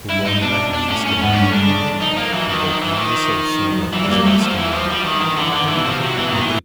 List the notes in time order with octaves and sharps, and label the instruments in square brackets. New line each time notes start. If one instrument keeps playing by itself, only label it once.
[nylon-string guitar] G2 [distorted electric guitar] E4
[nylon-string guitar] G#2
[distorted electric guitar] D#4
[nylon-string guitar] A#2
[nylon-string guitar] B2 [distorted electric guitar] D4
[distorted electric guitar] D4
[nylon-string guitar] A2 [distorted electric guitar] C#4
[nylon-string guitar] A2 [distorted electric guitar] C#4
[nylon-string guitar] G#2 [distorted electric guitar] B3
[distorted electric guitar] D4
[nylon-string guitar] G2 [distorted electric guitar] C#4
[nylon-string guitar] A2
[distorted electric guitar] D4
[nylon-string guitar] C#3
C#3
D3
E3
[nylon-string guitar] F3 [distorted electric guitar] D#4
[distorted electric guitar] A#3
[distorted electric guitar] E3 [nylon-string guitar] F#3
[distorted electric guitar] D#3
[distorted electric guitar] D#3 [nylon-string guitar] F3
[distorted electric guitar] E3
E3
D#3
[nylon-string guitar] F3
F#3
F3
[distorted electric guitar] E3 [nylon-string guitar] F#3
[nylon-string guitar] G3
[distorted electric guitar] A#3
[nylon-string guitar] F#3
[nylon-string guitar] F#3 [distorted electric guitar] A3
[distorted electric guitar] F3
E3
F3
G3
D#3
[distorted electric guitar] D#3 [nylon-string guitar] E3
[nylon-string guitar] D#3
[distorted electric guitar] D3
[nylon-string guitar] E3
[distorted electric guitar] D3 [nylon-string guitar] D#3
[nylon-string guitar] D#3
[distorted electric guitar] E3
[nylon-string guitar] B2
[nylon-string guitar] C3 [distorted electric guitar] F3
[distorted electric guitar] F#3
[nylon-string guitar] B2 [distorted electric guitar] E3
[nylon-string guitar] A#2 [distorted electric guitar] D#3
[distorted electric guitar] E3